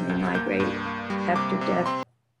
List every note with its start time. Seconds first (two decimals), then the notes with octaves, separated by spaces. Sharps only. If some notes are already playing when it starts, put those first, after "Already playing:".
Already playing: C3 G6
0.09 C2
0.34 A#3 G6
0.60 G2
0.85 A#3
1.10 G3
1.36 C3 D6
1.61 C3
1.86 C4 C6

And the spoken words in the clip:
may migrate after death.